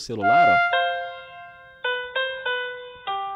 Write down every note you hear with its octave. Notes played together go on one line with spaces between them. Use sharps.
F5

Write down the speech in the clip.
celular, ó.